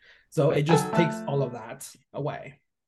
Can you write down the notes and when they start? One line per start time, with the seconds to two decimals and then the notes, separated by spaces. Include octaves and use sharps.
0.69 D#3 F#3 A4 G#5
0.93 F3 A3 A5 F#6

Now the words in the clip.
So it just takes all of that away.